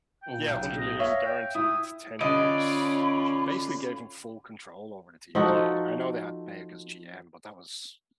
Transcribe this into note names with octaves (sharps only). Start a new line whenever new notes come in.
G5
B1
D#5
C#5 E5 F5
G5
E4 D#6
D3 C#4 F4 D5 D#5 B5
F3 D#4 F#4 A4